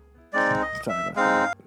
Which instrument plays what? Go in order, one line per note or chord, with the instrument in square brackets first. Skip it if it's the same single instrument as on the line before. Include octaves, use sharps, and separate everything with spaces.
[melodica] G#3 C4 D#4 D5
D#5
E5
G#3 C4 D#4 F5